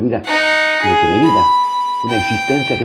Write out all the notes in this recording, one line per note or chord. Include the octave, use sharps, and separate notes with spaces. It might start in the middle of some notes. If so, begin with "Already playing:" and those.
D#4 F#5
G#4
B5
G5